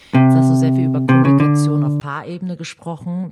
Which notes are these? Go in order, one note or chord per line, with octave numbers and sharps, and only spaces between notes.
C3
C3
C#3
D3